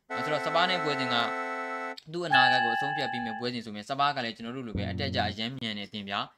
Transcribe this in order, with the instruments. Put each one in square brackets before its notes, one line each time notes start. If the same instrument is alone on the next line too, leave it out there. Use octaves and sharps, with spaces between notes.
[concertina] C4 A4 E5 F#5
[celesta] G5 G#5 G#6 A6 E7 F#7
[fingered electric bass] F#2 A#2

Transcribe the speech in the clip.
ဆိုတော့စပါးနဲ့ပွဲစဉ်ကသူ့အနာဂတ်ကိုအဆုံးဖြတ်ပြီးမြပွဲစဉ်ဆိုရင်စပါးကလည်းကျွန်တော်တို့လိုပဲအတက်ကြအရမ်းမြန်နေတင်ပြ